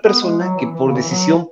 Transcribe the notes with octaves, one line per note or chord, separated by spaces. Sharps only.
B3
G#3
F#3
E3
E3
C#3
E3
F#3